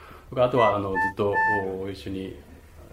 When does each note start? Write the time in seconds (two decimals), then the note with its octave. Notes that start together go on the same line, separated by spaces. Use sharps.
0.58 B5
0.95 A5
1.34 A5